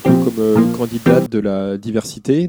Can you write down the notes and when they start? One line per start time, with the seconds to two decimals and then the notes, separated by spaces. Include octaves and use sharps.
0.05 A#2 F3 C4 G4
0.55 A#2 F3 A#3
1.06 E3 G3 C4 G4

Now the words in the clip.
peu comme candidate de la diversité.